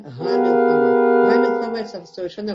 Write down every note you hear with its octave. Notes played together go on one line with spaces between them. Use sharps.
B3 G4 G#4 A#4 B4 F5